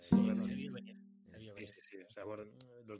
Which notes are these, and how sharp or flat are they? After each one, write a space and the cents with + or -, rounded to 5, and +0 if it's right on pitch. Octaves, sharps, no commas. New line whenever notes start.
G3 +0 A#3 +15